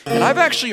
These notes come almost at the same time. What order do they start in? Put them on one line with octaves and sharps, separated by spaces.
C#3 A#3 F3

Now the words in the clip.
And I've actually